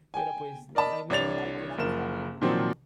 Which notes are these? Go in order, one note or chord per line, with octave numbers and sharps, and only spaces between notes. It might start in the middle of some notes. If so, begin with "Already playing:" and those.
G5 G#5
A#4 D5 D#5 A5 B5
C2 D4 C#5 A6 F7
F#1 F3 A#4 E7
A#2 D#3 F3 F#3 C4